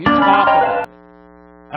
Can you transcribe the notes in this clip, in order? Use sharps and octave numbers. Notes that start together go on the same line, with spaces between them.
A#3 D4 D5
C#4 B5
C6 F6
C#5 D#5 G5 A#5
B4 F5 A5